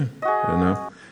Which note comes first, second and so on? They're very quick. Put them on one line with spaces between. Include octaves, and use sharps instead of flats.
D#5 F#4 G#4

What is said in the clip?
I don't know.